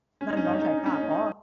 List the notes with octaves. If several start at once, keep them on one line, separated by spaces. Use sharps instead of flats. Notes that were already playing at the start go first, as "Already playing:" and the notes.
C#4
D#4
C#4
D#4
C#4
D#4
C#4
D#4
C#4
D#4
C#4
D#4